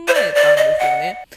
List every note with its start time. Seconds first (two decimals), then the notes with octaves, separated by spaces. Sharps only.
0.08 C5
0.14 D5
0.35 D5
0.57 D#5
0.79 F#5